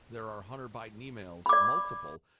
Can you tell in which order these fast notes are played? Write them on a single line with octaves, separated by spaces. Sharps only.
B5 D6 D5